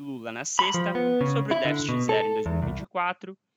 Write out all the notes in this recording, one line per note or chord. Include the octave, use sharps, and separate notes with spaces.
B5
F3
B3
C#3
E4
D3
B2
A4
E2
C2